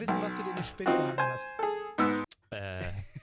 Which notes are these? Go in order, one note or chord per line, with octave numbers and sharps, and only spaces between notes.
B1
C4 D#4 F4 F#4
C5 G#5
G#4 A4
G#2 B3 E6